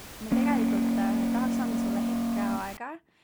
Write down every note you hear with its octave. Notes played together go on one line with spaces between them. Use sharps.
A#3 C#4